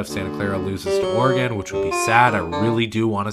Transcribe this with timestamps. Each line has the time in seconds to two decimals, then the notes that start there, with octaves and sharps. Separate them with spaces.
0.09 D2
0.86 G3
1.02 F#3
1.72 G2
1.91 F4
2.26 D#3
2.52 D3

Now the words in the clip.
If Santa Clara loses to Oregon, which would be sad, I really do want to